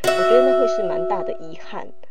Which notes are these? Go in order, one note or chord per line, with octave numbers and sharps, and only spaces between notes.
F#4 E5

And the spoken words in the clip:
我觉得那会是蛮大的遗憾。